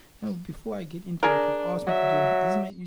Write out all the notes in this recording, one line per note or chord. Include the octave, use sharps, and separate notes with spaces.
D4 G#4 A#4
F#3 E5